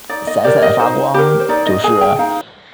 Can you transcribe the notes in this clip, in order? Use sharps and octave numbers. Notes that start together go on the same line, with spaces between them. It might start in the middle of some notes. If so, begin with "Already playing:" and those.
D#4 D5
D#5
G4 A#4 D5
D#5
D#4 C5
G4 A#4
C5
D#4 D5
D#5
G#4 G#5
G5
D#4 F5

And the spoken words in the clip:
闪闪发光，就是，